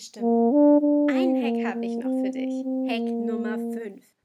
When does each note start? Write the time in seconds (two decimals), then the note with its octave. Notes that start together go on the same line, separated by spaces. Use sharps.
0.21 A#3
0.52 D4
0.81 D4
1.12 C4
1.42 A#3
1.73 A#3
2.03 C4
2.33 C4
2.64 C4
2.93 A#3